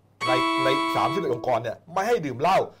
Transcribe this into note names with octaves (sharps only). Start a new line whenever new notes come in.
E4 C#6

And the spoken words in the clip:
ในใน 31องค์กรเนี่ยไม่ให้ดื่มเหล้า